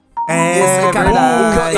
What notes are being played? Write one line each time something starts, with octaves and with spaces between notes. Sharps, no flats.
A#5
E3 A3 C4
B5
C#3 B5
C6
E3 A3 C4
A#5
G5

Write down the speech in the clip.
É, Esse, cara, verdade.